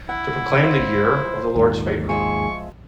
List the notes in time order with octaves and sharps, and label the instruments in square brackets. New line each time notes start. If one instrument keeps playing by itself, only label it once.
[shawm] E4 [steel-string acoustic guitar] F#5
[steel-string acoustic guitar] F4 [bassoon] C5
[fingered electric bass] D#2 G#2
[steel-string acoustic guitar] F3 G#3 E5 [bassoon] G#4 [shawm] C#6